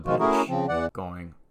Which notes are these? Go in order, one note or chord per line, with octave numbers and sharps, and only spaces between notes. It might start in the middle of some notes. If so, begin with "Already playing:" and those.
B2 D#3 F3 G#3 F4 F#4
A3 C#4 E4 F#4 G#4 A#4
C#3 F3 C4
E2 E3 D5 F#5